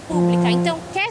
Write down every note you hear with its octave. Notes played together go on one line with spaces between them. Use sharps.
F3